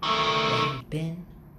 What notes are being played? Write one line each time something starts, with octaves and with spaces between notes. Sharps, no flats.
D#3 A3